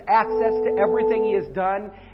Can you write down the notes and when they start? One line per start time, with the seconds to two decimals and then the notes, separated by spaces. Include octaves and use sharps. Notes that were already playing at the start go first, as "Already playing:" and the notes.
0.21 B3 A4